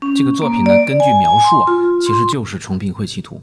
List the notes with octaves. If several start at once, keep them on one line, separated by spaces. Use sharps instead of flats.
C#4
A#3
D5
G#5
G#5
C6
F4
C6